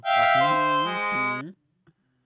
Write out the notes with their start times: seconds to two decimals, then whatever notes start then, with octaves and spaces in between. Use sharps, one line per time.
0.05 E5 F5 G5
0.41 C5
0.85 G#3